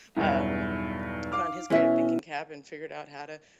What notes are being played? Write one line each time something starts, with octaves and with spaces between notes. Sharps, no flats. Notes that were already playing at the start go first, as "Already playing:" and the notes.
B1 E2 G2 D#4 E5 F#5
F5 D6 F6
B2 E3 C#4 B4 E5